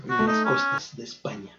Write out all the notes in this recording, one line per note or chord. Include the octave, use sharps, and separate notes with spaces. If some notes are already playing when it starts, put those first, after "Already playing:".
F#4
A3
D#4
C#4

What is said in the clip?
Ujú, En las costas de España.